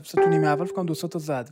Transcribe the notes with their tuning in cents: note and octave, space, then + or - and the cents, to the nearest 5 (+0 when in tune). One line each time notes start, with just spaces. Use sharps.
G4 +0